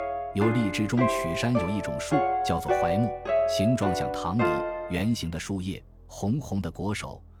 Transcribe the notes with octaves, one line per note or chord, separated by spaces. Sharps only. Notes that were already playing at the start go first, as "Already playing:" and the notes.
Already playing: E4 G#4 C#5 F5
D4 F4 G#4
E4 G4 C5
E4 A4 D5
F4 G#4 C#5 F#5
F#4 B4 D5 G5
G#4 C#5 E5
D4 F#4 B4
F4 A4 C5 D#5